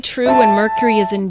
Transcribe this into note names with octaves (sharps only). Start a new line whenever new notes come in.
E5 A5